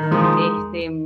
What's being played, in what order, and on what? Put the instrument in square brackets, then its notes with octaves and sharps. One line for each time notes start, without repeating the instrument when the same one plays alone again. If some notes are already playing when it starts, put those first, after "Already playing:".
Already playing: [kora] D#3
[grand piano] F3 [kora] G#3 D#4